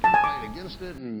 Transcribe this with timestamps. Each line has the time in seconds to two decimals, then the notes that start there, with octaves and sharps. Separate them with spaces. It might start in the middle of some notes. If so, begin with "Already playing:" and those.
0.04 A5
0.14 G#5
0.24 D6